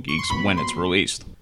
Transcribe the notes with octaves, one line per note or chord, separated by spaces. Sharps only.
C#6
C6
A#2 F#3 B3 B5
C6